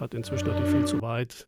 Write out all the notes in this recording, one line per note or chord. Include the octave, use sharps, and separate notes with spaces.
F#2 D4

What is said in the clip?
hat, inzwischen natürlich viel zu weit.